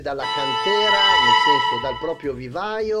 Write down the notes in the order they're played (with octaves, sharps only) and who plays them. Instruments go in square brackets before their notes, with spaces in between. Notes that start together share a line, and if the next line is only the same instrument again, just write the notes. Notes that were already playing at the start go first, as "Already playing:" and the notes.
[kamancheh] A4 B5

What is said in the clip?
dalla cantera, nel senso dal proprio vivaio